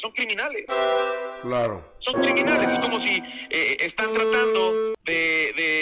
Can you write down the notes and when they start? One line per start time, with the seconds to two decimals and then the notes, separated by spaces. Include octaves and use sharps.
0.69 C4 G4 B4 E5
2.14 C4 D#4 F4 G4 A#4 C#5
2.29 G4
2.45 B3 E4 G4 A#4 D#5
2.61 B3 C4 F#5 G5
3.98 A3 A4